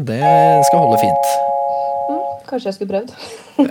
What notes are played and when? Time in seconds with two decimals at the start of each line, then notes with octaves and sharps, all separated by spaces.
0.22 C#5 F5 G#5